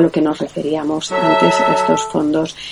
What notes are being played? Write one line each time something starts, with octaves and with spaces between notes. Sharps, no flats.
F#3 A4 E5